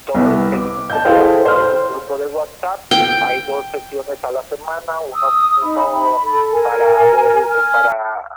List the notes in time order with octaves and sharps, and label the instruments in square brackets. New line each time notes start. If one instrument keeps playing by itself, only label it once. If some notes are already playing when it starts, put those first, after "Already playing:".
[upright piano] C2 B3
D6
A5 G6
E4 G#4 A4 C5 F5 G5
C5 F6
[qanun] G5
[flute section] D#6 E6
D#4 B5
B5
A4
A#4 G#5
G#5 F6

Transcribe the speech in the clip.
todo el seguimiento se da a través de un grupo de WhatsApp, hay dos sesiones a la semana, uno, uno para ver, eh, para